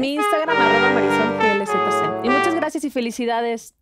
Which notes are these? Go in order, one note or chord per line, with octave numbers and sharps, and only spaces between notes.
G#4
G2 D3 G3 A#4
A#4
A4
A2 F#3 G#4
G4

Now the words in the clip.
Mi Instagram, arroba marisolglzc. Y muchas gracias y felicidades.